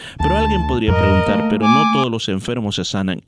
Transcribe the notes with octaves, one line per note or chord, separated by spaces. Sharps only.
D2 A5
F2 G#2 G3 A#4 D#5
A3 A#3
G#5 D6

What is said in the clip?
Pero alguien podría preguntar, pero no todos los enfermos se sanan.